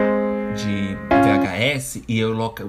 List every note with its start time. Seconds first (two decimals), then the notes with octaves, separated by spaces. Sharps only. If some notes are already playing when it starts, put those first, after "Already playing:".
Already playing: G#3 C4
1.11 C#4 F4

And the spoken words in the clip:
de VHS e eu loca...